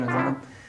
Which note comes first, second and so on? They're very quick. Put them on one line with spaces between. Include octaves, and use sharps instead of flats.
F4 D3 G3 F3 E4